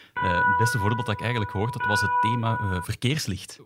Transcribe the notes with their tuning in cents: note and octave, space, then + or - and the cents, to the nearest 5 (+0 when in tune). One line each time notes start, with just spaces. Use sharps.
B4 -10
B4 -10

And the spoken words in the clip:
Uh, het beste voorbeeld dat ik eigenlijk gehoord had, was het thema uh, verkeerslicht.